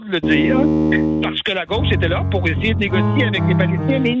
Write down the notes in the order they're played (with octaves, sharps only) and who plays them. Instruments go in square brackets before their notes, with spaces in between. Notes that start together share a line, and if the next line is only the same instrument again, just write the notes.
[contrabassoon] D#2
[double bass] C#2 F#2
F#2
F1
A2 G#3
G2 E3
D#3